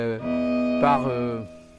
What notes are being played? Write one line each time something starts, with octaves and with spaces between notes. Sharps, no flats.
E2 D#5